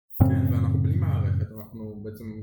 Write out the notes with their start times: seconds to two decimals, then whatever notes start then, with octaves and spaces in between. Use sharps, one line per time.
0.20 F#2 A2 C#3 C4